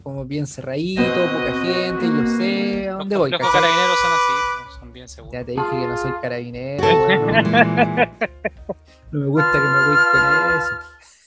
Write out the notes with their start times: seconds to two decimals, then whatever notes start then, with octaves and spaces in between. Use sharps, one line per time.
0.97 B2 B3 C4 F#4 D#5
1.98 A#3
3.43 B4 D6
5.58 F4 G#4 A5
6.78 F#4 A4
7.14 A#2 E3
7.45 G#3
9.37 F4 B4 A5 C6 F6